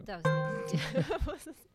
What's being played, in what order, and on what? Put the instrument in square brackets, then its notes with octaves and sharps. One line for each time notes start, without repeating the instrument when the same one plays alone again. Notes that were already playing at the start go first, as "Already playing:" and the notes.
[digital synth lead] D#3 [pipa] C5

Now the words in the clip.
Да, знаете.